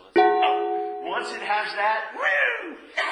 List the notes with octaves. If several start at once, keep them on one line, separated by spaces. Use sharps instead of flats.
F4 G#4 F#5